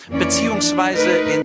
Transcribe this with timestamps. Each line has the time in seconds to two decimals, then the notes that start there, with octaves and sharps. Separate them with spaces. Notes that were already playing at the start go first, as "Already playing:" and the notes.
0.10 F2 E3 A#3 C#4 D5
0.54 D4
0.92 A3 D#4 A#4 B4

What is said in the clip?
beziehungsweise den